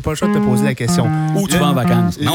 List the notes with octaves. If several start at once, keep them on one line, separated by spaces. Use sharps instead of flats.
G#3
F3
D#3
F3
F3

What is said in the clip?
pas le choix de te poser la question. Où tu vas en vacances? Non?